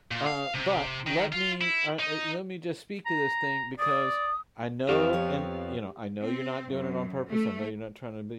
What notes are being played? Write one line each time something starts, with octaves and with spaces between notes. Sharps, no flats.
A#2
F5
C3
D#3
F4
E4
D#4
A#5
D5 D#6
F2 C4 E4 G4 C5 F5
F3 B3 C#5
C4
F#2
A3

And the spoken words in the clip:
uh, but let me uh, uh, let me just speak to this thing because I know, and you know, I know you're not doing it on purpose. I know you're not trying to be.